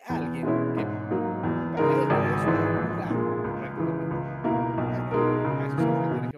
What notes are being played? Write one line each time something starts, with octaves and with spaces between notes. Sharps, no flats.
E2
B2 G#3 C#4 E4
G#2
F#3 A#3 D#4
E2
C#3 G#3 D#4 A#4
G#1
G#2 E3 G#3
A#1
A#2 G#3
C#2
C#3 E3
C#2
B2 A#3 E4 A#4
B1
B2 G#3 D#4 A#4
C#3
E3 A#3
B2